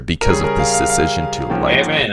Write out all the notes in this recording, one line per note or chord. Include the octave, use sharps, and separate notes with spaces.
A#4
C#3 G3 C#4 G#4
A#4
F5
F5
F5
G#2 F3 A#3 C#4 G5